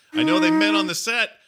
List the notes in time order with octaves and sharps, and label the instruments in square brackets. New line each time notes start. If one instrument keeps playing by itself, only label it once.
[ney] D#4